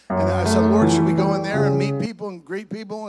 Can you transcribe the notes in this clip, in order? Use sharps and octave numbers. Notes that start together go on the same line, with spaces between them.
F#2
A3
E3
G3
C#3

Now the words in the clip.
And I said, Lord, should we go in there and meet people and greet people